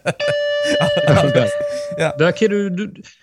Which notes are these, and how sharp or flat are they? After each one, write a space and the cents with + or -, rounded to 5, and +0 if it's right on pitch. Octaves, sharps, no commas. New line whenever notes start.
D5 -10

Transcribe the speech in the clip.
Ja. Det er ikke du, du,